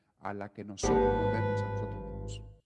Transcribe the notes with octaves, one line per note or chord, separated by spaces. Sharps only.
G#1 G2 F3 A#3 G4 B4 F#5